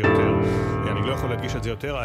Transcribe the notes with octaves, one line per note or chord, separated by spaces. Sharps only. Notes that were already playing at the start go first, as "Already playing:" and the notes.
D#1 G2 E4 A4 A6 E7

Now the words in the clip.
יותר. אני לא יכול להדגיש את זה יותר,